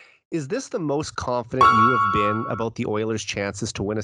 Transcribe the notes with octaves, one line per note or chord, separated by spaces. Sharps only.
C#6 E6 F6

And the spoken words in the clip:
Is this the most confident you have been about the Oilers' chances to win a